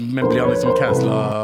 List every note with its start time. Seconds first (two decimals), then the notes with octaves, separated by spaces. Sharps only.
0.21 D#2 D3 F3 A#4 C5
0.44 B4 C#5
0.66 A#4 C5
0.88 C2 C3 E3 A4 B4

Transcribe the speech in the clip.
men blir han liksom cancela